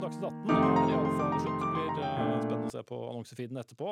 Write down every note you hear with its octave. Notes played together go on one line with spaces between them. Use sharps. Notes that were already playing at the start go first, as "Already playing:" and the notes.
Already playing: D#3 A#3
F2 C3 D#3 A3 D#4 D6
C6
A#5
C6
C6
D6
A#5
C6
D6
C6
A#5
G5
A#2 A3 D4 G5